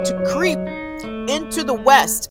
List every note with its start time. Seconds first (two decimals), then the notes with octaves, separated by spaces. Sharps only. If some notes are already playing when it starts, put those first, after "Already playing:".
Already playing: F#3 C#5 D#5
0.17 C#5
0.30 F#3
0.42 D#5
0.67 D#4
1.04 A3
1.40 A3
1.78 A3